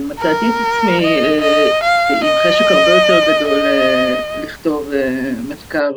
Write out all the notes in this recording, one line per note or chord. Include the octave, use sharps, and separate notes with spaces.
A#4
D#5
D#5
F5
D#5
D#5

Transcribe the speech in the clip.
מצאתי את עצמי אה, עם חשק הרבה יותר גדול לכתוב מחקר